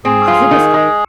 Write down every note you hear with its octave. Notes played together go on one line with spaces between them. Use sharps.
C4 G#4
F4
D#3
G#3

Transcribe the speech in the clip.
風ですか、